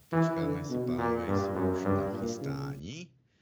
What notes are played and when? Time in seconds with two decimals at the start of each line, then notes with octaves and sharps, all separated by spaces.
0.12 E3
0.41 D3
0.69 B2
0.98 A#2
1.26 G2
1.55 F#2
1.84 G2
2.12 A#2
2.41 C#3